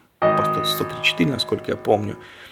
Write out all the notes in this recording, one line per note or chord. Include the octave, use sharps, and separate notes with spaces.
G#1 D#5 G5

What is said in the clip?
по 134, насколько я помню.